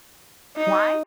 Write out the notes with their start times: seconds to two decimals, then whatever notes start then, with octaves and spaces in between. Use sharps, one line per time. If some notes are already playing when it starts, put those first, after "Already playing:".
0.57 D#4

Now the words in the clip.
Why?